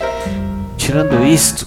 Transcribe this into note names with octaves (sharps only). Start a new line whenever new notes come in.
A#4 C5 E5
F#1 F2 G3
D#1
D#3 E3 C#5
A2 C#3